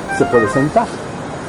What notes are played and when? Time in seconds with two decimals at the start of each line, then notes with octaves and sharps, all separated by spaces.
0.09 G5
0.21 F5
0.33 D#5
0.44 C5
0.53 D#5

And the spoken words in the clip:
se puede sentar.